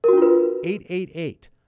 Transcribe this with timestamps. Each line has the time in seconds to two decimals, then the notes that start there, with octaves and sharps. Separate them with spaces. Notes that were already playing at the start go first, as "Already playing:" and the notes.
0.04 A#4
0.08 F#4
0.13 D4
0.18 F4
0.22 B4